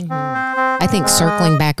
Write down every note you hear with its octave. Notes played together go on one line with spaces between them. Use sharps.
C4
C5
C4
C4
G#3
D#5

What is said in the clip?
Mm-hmm. I think circling back